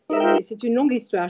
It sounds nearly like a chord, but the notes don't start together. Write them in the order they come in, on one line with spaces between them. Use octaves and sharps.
D#4 E5 A#4 G5 F4